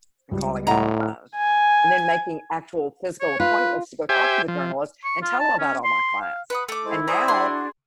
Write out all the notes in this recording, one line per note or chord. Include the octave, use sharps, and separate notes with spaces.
C#2 G3
A2 D#5 F#5 A#5
G#5
C#5
F4 B4
G4 C5 E5 G5 G#5
F3
C#6
F4
A5
C#4
C6
F5
B4 F#5 D#6
A3 D6
G#3 E4 C5
G#4 C5 D5 E5 A#5 D#6
D4 F#4 G#4 C6